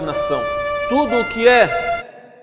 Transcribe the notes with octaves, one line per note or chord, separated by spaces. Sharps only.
D5
F5